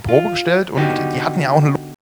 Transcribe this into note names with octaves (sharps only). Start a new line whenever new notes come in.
F4
D3 B3 D#4 F#4 G4